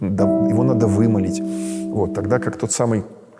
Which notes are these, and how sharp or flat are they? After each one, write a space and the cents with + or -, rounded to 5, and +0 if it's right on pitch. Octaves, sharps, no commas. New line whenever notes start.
G3 -30 E4 -30 E5 +0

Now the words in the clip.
Его надо вымолить. Вот. Тогда как тот самый